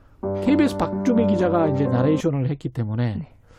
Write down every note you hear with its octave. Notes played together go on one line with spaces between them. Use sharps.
G2 G4
G2
D4
G3
G2
G2
G2 G4
C4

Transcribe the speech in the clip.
KBS 박주미 기자가 이제 나레이션을 했기 때문에 네.